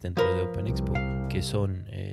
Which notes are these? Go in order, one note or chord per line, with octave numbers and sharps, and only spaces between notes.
F3 A#4 B4
C2
F5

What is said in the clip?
dentro de Open Expo, que son